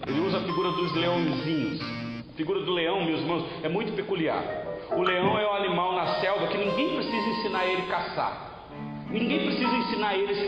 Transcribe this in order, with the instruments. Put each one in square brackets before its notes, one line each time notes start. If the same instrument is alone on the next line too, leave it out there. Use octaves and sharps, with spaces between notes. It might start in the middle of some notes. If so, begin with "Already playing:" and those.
[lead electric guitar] A2
C6
C3
C4
A#4
A#2
[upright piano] D#5 F5 A#6
B4 D5
F4 G4 A4 D#5 E5 F#5
E6 A6 A#6 F#7
G1 C3 F#3 C#5 B5 D7
[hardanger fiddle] D#5
C5
A#5 C6
C6
[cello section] D3 A3
F#3 G#3 B3
[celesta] G#4 C#5
A#5 B5 E6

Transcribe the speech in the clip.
Ele usa a figura dos leãozinhos. A figura do leão, meus irmãos, é muito peculiar. O leão é o animal na selva que ninguém precisa ensinar ele a caçar. Ninguém precisa ensinar ele a se